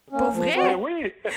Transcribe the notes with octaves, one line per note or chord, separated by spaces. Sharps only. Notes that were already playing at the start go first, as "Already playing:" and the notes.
A#3 C#4
F3
C4 F#4